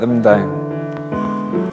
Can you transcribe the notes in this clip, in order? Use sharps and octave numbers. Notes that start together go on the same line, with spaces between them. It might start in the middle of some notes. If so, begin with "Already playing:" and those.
E3
D3
E3
E3
G#3 B3
F#3 A3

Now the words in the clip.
them down.